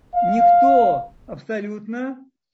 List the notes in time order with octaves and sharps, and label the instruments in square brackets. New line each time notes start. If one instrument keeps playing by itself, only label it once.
[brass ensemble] F5